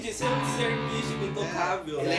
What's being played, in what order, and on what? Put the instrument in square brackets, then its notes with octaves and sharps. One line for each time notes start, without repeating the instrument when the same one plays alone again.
[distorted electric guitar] D2 [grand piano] C#3 B5 E7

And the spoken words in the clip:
de ser um ser místico, intocável, É, ele né?